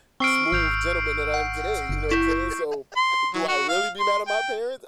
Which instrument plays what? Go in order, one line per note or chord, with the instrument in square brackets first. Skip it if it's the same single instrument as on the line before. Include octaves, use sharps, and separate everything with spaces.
[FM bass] C4 [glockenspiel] C#6 F6 [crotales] E6 C7 D7
[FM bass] G#1 [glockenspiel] F6 G6 F7
[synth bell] F#5
[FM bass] F#1
[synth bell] E4 [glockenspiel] C#6 G6
[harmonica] C6
F#3
F#4
F5
C6
G5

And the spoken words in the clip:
smooth gentleman that I am today. You know what I'm saying? So, do I really be mad at my parents?